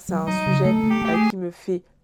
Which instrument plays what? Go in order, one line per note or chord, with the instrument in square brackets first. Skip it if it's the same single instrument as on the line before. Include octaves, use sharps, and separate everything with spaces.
[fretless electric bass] F#3
[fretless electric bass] F#3 [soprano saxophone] D#4
[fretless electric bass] C#3
[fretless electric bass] A3 [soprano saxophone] A4
[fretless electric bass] A3
[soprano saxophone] G4
[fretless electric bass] A3 [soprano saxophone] G4
[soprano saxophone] G#4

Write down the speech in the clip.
C'est un sujet euh, qui me fait